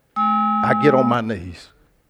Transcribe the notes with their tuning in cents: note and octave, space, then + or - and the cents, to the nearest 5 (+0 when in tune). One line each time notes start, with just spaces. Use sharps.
A3 -40 G#5 -30 E6 -40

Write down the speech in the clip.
I get on my knees